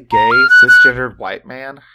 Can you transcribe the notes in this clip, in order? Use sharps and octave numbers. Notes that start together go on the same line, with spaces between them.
A#5
F6
F#6
F#6